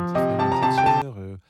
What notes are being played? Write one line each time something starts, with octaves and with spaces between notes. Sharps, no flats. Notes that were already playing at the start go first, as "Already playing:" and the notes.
Already playing: F3
C3 D#5
C3 A5
A#5
C3 A5
G5
A5